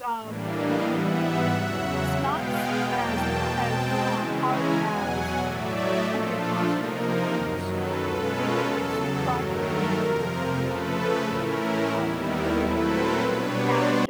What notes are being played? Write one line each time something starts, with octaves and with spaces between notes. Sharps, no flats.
A2 E3 G3 A#3 D4
D#5 F5
G#2 E3 G3 B3 E5 F#5
E2 C#3 F#3
B2 G#3 B3 F5 G5
F#5 G#5
E2 B2 F#3 A#3 G5 A5
B2 G#3 C4 G5 A5
C#3 E3 G#3 C#4 E4
G#5 A#5
E2 B2 F#3 F#5 G#5
A2 F#3 A3 D5 E5
C#5 D#5
A#2 F3 A3 D4 F4 A4
A4
C3 F3 A#3 D#4 A#4
F#2 D#3 F#3
A4 B4
B2 G#3 C#4 F4 A4 B4
A#4
E2 C#3 F#3 A4
A4
G2 D#3 F#3 A3 A#4
A4
F2 C3 F3 A#4
C#3 F3 A3 A4 B4
A2 E3 A3 C#4 E4 A#4
D#2 D#3 G3 B3 E4
A#4
A#2 F#3 A3 C4 E4 A4 B4
A#4 C5
B2 G3 B3 D4 B4 C#5
C5 D5